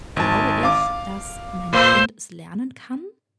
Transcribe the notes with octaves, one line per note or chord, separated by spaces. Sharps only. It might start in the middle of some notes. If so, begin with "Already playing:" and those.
G#1 A5
F5 D6
A#2 C5 F5 E6